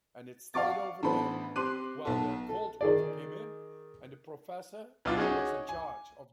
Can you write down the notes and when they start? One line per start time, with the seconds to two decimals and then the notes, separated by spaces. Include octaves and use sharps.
0.54 D5 F5 F#5 C#6 D6 A6
1.03 A1 B3 D4 A4 C5 B5
1.56 C4 G4 C6 D6 F#6 D#7
2.05 B1 B3 A4
2.49 A4
2.81 D#3 G#4 D5
5.05 B1 B3 D4 E4 F4 D6
5.17 C#4 D#4 F#4 G#4
5.69 G#5